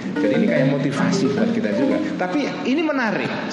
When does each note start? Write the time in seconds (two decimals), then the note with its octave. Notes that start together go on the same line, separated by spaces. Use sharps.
0.16 D4 A#4
0.24 C5
0.34 A#3 A#4
0.48 D5
0.56 D3 C4 C5
0.97 F3 G#3 C4
1.13 G4
1.25 G#4
1.37 G3 A#3 A#4
1.64 C5
1.72 D5
1.78 C4 D4 C5
1.91 D#4 D#5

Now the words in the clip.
Jadi ini kayak motivasi buat kita juga. Tapi ini menarik.